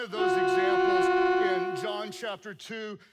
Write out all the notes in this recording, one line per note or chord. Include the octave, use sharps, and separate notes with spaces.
F4 F#4